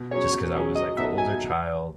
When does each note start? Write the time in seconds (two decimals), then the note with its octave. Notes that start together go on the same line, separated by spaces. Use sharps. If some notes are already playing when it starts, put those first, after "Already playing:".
Already playing: B2
0.11 F#3 C#4 G#4 C#5
0.33 B2
0.54 F#3 C#4 G#4
0.75 F#3 D#5
0.96 B3 D#4 A4 E5
1.18 F#3 G#5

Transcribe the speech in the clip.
just because I was like the older child.